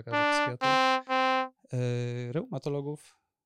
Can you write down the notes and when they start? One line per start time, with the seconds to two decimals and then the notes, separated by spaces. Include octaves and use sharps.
0.13 D4
0.62 C4
1.10 C4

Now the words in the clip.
lekarzy psychiatrów, reumatologów,